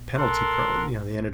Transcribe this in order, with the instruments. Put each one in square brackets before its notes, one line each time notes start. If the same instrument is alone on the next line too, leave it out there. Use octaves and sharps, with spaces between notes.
[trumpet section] A4 A#4 F#5 C6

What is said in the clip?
penalty prone. You know, they ended